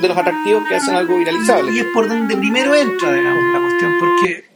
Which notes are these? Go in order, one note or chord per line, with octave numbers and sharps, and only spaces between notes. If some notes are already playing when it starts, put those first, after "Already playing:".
Already playing: E4
D4
D#4
D#4
D4
C#4
D4
E4
D#4
D#4
E4
F4
F#4
F4
D#4
D4
C#4
C4
C#4
D4
D#4
F4
F#4
F4
F4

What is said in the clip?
de los atractivos que hacen algo viralizable. Y, y es por donde primero entra, digamos, la cuestión, porque